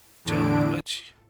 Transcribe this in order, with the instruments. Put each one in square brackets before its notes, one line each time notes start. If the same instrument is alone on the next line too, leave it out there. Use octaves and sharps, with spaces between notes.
[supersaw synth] E2 A2 D3 D4 D7